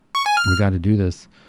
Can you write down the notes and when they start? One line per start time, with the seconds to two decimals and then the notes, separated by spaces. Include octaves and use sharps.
0.15 C#6
0.26 G#5
0.37 F6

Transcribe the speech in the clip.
we got to do this.